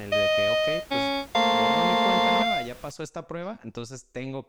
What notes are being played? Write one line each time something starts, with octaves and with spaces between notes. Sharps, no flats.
D#5
C#4
A3 A#3 C5 F5